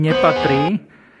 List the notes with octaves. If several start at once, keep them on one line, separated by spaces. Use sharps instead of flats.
B3 C5
G#4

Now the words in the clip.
nepatrí,